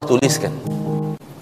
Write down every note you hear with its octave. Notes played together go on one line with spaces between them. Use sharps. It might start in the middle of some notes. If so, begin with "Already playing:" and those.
D#3
D#3 G#3
D#3 G#3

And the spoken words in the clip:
tuliskan